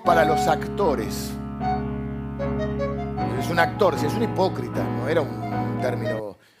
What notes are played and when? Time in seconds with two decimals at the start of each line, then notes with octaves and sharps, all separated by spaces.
0.05 C#2 B2 G#3 F#5
0.82 C#2 B2 G#3
1.60 C#2 B2 G#3 F#5
2.39 C#2 B2 G#3 C#5
2.58 D#5
2.79 C#5
2.97 F5
3.17 A#1 G#2 F#3 B3 F#5
3.37 F5
3.56 F#5
3.76 G#5
3.95 A#1 G#2 F#3 B3
4.73 A#1 G#2 F#3 B3
5.41 F5
5.51 A#1 G#2 F#3 B3 F#5
5.78 F5
6.04 D#5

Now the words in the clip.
para los actores. Es un actor, si es un hipócrita, no era un término